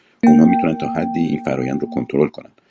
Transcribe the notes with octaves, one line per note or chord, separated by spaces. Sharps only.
A#3 G5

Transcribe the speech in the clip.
اونا می‌تونن تا حدی این فرایند رو کنترل کنن.